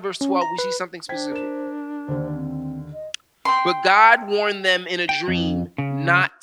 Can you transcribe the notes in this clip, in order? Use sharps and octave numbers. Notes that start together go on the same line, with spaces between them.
C#4
A#5
B4
D4 C5 G5 G#6 B6
A#4 E7
D#2 D3 C5
C4
D#5
G5 C6
G5
F2
C#3